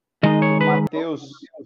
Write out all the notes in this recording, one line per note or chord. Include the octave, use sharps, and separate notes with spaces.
D#3 G#3 D#4 D#5
C#5
B4